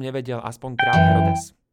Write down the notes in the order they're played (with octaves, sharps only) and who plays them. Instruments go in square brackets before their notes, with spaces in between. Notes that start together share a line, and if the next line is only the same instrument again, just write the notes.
[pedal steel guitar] G5
[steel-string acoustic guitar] F#2 E3